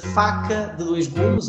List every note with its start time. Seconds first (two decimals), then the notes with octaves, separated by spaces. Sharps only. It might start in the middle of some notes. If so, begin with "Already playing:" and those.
0.03 F#2
0.47 E2
1.15 G2 D3 F3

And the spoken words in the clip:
faca de dois gumes